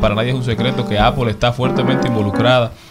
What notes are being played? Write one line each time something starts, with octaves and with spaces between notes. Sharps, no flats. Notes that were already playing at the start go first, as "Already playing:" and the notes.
Already playing: F#3 G#3
G3 A3
F3 G3
F#3 G#3
B3 C#4
C4 D4
B3 C#4